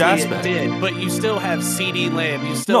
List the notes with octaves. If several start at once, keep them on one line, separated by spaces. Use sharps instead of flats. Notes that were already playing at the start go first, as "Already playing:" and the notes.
Already playing: A#2 F3 A#3 D4 C6
D6
A#2 F3 D4
F6
C3 A#3 D4 D6
C6